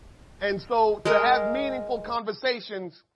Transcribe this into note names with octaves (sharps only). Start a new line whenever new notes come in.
G#3 G#4 A#4 D#5